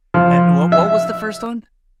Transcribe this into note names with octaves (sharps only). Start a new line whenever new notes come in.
F3
E5